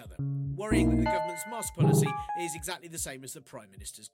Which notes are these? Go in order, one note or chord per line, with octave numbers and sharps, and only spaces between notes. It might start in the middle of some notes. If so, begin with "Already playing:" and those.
C#3
B1 B2 A#3 D#4 E4 C7
D#5 A5 F#6 C7
B2 D3 E3 G3 G4 G#4
G#5 D6
G#5